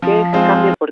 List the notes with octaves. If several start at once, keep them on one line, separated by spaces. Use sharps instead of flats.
F3
G#3 C4 F4 C5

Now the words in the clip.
qué ese cambio, por